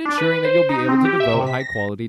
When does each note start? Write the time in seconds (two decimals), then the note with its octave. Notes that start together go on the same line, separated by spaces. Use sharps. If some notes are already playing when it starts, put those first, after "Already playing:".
0.05 D4
0.18 B4
0.45 C5
0.69 D#4
0.89 C4
1.05 G4
1.20 E5
1.34 C3
1.47 B6
1.60 A#6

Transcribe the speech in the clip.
ensuring that you'll be able to devote high quality